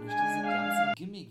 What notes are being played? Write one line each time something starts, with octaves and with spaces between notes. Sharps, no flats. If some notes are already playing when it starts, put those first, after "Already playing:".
Already playing: G#3 D4
G#5
F5